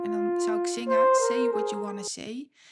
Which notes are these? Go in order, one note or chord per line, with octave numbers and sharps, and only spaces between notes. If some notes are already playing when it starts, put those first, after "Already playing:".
Already playing: F4
C5
A#4
G#4